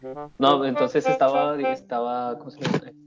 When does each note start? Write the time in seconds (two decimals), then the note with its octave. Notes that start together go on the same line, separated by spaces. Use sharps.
0.03 C3
0.15 D3
0.45 F3
0.75 D4
1.05 C4
1.34 C4
1.63 C4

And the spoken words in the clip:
No, entonces estaba, estaba ¿cómo se llama?